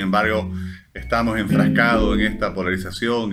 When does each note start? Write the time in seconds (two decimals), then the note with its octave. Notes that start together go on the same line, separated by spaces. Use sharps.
0.24 F2 F#3
0.97 B1 C#7
1.50 D#3 G3 G#3 C4
1.91 G#3 B3 D4 E4 F4 A4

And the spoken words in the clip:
embargo estamos enfrascados en esta polarización,